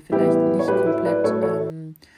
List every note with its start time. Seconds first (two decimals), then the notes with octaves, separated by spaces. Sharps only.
0.12 A2 E3 G3 B3 E4 G4
0.59 C#5
0.68 A2 F#3 A3 G4 B4
0.86 E4
1.05 B4 D5
1.24 A2 F#3 A3 A4 C#5
1.43 A4 C#5